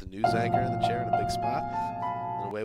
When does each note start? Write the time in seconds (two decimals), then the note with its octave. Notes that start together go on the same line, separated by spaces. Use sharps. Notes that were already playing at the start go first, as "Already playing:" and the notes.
0.24 B1 A2 F3 F5
0.54 F5
0.83 F5
1.13 F5
1.42 G#5
1.73 A5
2.02 B5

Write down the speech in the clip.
the news anchor in the chair in a big spot, and away